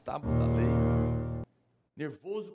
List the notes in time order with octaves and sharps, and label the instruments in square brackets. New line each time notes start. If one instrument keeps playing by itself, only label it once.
[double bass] D#2 A#2